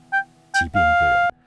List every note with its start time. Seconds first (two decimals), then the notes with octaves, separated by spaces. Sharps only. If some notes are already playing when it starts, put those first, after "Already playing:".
0.13 G5
0.54 G5
0.75 F5